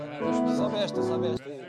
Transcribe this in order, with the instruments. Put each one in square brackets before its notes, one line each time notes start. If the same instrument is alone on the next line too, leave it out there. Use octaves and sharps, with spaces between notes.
[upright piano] A3 E4 B4 [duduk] B3
[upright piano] D3 A3 D4 B4
A2 F#3 B3 F#4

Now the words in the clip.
há duas semanas. Sobe esta, sobe esta.